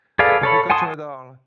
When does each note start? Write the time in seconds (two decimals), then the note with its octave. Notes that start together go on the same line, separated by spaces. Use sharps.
0.19 G#4 A4 B4 D5 F5
0.43 A4 C#5 B5
0.70 F#5 G#5 A5 C6 D#6